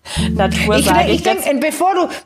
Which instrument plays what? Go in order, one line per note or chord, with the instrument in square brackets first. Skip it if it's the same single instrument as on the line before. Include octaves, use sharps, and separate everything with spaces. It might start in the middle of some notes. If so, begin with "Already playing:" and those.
[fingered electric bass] D#2 F3 A3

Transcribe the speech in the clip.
Natur, ich, sage ich. Ich denke, bevor du,